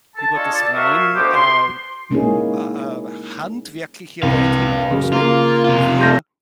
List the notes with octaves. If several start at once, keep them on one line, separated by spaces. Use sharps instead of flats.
A5
D4 F4 G#4 A4 C#5 D#5
D5 A5
A#3 F#4 C#5 E5 F5
D2 B2 B3 G4 C5 D6
C6
G#3 A#3 C#4 D#4 E4 G#4
C2 B4 F5
F#2 C#3
A#3 F4
C3 F4
A3 G6 A#6